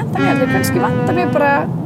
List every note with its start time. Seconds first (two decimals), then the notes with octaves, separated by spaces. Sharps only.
0.18 C#4
0.47 C4
0.77 B3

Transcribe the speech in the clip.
henda mér því kannski vantar mér bara